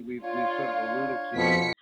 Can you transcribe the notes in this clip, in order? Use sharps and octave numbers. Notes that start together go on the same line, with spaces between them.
D4 F4 C#5 F5
F2 B2 F3 B6 C#7